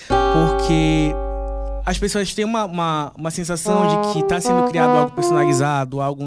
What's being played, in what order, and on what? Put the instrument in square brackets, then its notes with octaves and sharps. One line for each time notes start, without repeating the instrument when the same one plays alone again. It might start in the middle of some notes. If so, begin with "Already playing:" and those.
[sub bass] G1 [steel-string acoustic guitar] C#4 G4
[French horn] G#3
G4
B3
B3
F4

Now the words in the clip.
Porque as pessoas têm uma, uma, uma sensação de que está sendo criado algo personalizado, algo